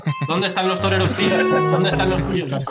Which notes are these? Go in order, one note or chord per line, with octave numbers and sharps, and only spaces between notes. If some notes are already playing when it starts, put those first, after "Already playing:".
C6 E7
D#5
G2
A2 F#4 E7
D#3
A#1 C#3